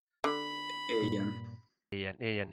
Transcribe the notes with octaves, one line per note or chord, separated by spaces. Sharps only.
D3 B5
G2 A#2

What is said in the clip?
Éljen. Éljen, éljen.